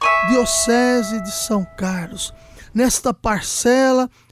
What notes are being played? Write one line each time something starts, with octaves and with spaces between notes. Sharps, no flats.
E5 G#5 C#6